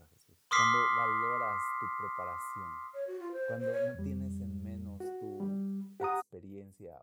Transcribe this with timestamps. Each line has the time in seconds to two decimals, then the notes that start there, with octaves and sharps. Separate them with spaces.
0.51 C6 D6 D#6 F6 B6 C7
2.94 C#5
3.07 F#4
3.20 F4
3.32 C5
3.60 C5
3.72 C#5
3.94 F2 G3
5.00 F#4
5.40 G3
6.00 G4 F#5 A#5 D#6